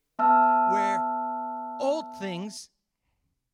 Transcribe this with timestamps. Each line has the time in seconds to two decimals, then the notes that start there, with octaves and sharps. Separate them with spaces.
0.19 B3 E5 A5 E6 F6